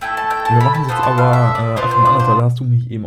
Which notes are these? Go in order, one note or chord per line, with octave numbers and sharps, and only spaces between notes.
A3 E4 A4 G5
A5
G5
A5
B5
A5
B3 F4 A4 C5
A5
F5
E5
D5
B3 D4 F4 C5
C5
D5
C5